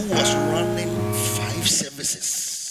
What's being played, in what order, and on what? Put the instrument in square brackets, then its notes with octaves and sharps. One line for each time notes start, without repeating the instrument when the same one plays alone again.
[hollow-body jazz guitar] A#2 G#3
[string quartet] G#2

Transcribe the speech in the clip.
who was running five services.